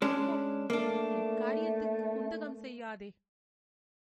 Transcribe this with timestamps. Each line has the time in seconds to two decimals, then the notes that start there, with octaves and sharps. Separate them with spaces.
0.02 G#3 C#4 D4
0.70 A3 A#3 D4